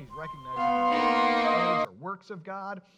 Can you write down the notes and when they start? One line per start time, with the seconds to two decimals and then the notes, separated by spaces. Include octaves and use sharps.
0.11 C6
0.54 B3 F5
0.89 A#3 D#4
1.44 D#5